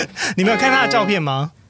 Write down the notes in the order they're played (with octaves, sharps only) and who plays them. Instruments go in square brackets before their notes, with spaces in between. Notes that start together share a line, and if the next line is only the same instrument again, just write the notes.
[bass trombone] F#2 [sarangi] G#4
[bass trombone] C#3